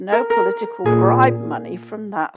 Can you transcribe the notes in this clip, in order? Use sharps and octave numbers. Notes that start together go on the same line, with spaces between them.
A#4
A#4
A#2 G#4